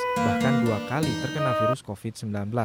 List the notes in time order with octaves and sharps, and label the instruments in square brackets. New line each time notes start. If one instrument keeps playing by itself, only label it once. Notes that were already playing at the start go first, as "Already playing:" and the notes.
Already playing: [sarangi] B4
[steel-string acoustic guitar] A#3
A#3
D4
D#4
[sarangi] D#5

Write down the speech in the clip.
bahkan dua kali terkena virus COVID-19.